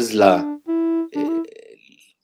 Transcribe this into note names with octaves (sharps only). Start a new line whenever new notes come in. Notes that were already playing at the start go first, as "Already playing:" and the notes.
D4
E4
D4
E4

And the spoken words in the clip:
es la, eh,